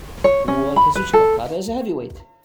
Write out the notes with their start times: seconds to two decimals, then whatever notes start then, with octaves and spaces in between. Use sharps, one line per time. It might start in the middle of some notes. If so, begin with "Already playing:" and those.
0.24 C#5
0.48 C#4
0.76 B5
0.95 B4
1.13 A4